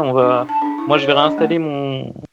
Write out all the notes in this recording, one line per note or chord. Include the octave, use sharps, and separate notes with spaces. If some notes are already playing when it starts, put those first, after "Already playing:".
D4
D#4
A5
D4
E4
C#5
D#5
D4
A3